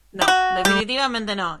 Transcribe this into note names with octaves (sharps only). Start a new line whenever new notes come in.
G4
F#4
G3 G4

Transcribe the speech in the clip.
No, definitivamente no.